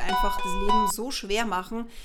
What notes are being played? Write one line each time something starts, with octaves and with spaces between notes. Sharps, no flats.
F#5 B5
B4
F#5 B5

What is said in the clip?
einfach das Leben so schwer machen,